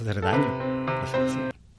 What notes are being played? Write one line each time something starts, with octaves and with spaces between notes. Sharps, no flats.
A4
C3 B4
C4
C3
C4 C5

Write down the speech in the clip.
a hacer daño, por así decirlo.